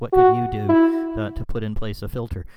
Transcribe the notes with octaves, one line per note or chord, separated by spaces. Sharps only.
F#4
E4